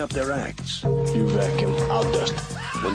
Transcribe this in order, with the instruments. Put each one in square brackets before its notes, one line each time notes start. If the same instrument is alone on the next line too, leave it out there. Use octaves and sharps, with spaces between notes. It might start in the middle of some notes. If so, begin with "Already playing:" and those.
[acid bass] C#3 [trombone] A#4